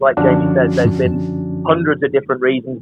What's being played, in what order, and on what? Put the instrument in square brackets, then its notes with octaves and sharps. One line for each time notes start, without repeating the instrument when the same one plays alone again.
[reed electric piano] F#2 D3 F3 C#4 D4 F#4